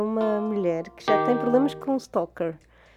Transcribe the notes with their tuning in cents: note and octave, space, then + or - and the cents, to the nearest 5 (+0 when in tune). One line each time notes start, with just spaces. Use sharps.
A#3 +0 F4 -15
D#3 +5 G4 -10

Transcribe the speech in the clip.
uma mulher que já tem problemas com o stalker,